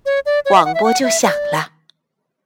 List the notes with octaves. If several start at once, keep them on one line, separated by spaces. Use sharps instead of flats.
C#5
D5
C#5
E5
F#5
E5
F#5
E5
D5